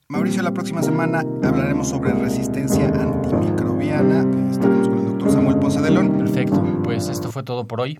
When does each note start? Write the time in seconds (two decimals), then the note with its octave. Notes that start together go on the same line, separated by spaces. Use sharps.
0.14 A#2 G3 C4
0.79 C3 D#3 A#3 F4 A#4
1.42 D#2 C#3 G#3 C4 F4
2.05 C2 A#2 G#3
2.70 F1 D#2 C#3 G#3
3.32 G#1 G#2 F3 C4
3.96 C3 G3 C4 G4
4.60 A#2 G3 C#4 G4 A#4
5.24 G1 F2 C#3 G#3 C#4
5.87 C3 D#3 G3 A#3 C#4
6.52 G#1 G2 F3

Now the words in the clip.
Mauricio, la próxima semana hablaremos sobre resistencia antimicrobiana. Eh, estaremos con el doctor Samuel Ponce de León. Perfecto. Pues esto fue todo por hoy.